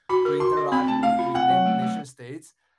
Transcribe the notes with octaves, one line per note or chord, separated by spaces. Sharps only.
F#4 B5
A#4
F#4 C6
D#5
C4 B5
A3 A5
A3 F5
F4
C4 F#5
F#3
A3
A3